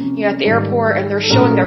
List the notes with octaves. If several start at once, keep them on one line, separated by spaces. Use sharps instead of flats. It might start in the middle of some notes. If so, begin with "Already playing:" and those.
Already playing: C3 F3 A#3 C#4
G#2 D#3 G3
A4
A#2 F#3 A3 C#4 A#4